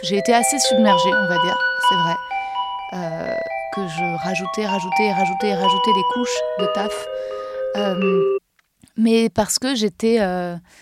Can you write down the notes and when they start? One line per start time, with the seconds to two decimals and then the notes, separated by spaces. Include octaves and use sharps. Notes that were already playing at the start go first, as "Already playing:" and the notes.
Already playing: C5
0.17 E5
0.40 G5
0.64 C5
0.88 B5
1.12 F#6
1.36 B5
1.60 F#6
1.83 B5
2.07 B5
2.31 G5
2.55 B5
2.79 G5
3.03 E5
3.26 E5
3.50 G5
3.74 C#6
3.98 G5
4.22 E5
4.45 C#6
4.69 A#5
4.92 G5
5.16 G5
5.40 B4
5.64 B5
5.88 B5
6.11 B4
6.36 D#5
6.59 G#4
6.83 G#4
7.07 C5
7.31 G#4
7.54 C5
7.78 G#4
8.02 G4